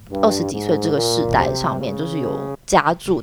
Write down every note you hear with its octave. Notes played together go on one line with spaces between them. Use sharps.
G2
G#2
A#2
C3
C#3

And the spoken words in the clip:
二十几岁这个世代上面，就是有加注。